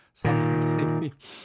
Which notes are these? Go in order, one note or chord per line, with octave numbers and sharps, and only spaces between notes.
A#2 D#3